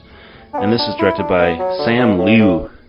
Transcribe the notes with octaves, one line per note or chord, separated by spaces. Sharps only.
D4
B3
D4
E4
D4
B3
F#3
D3
B2
A2
A2